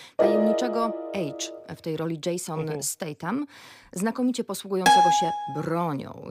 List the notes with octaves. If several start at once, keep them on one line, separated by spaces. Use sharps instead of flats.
E4 F4 G#4 A#4 D5 D#5
G#5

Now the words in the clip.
tajemniczego H w tej roli Jason uh-huh. Statham, znakomicie posługującego się bronią.